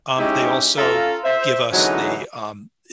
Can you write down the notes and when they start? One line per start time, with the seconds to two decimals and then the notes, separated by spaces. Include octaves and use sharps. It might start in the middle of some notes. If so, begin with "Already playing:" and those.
0.18 G#3 C#4 D#4 E4 G4
0.76 C#4 F4 A4 F5 A#5
1.24 C5 E5
1.72 D3 E3 F#3 G#3 C#4 D#4